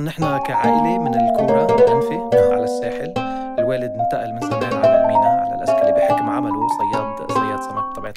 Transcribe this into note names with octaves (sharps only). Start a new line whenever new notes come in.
C#4 G5
G#5
A5
A#5
A#3 G#5
G5
F5
E5
A3 D#5
A#3 C#5
A#3
B3
A#3
B3 D5
C4
D#5
F5
D4
C#4
C4
C#4
C4 E5
D#5
A5
A#5
F5
C#4 E5
D5
D5
G5
D4 G#5
B5
A#5
A5
A#5
C#4 B5
C#4
C4 C6
C#6